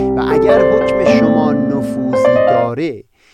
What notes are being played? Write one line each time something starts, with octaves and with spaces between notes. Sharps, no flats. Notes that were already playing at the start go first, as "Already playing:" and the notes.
Already playing: C2 C3 G3 G4
A4
D5
C5
C5
A#2 A3 C4 D5
C5
D5
D#5
F5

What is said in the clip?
و اگر حکم شما نفوذی داره